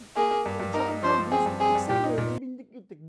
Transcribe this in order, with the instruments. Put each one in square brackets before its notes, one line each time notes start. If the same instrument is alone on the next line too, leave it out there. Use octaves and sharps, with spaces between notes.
[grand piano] A#3 [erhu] G#4
[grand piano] A#3
G2
G2
[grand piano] D#4 [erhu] A#4
[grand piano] D#4
[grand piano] F3 [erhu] C5
[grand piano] F3
[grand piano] C4 [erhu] G#4
[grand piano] G2
[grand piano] C4 [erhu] G#4
[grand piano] G2
[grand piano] A#2 [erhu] G4
[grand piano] D#4
A#2